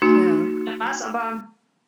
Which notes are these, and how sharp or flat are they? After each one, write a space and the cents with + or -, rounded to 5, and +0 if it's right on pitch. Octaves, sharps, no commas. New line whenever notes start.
A3 +45 D#4 -25 F#4 +5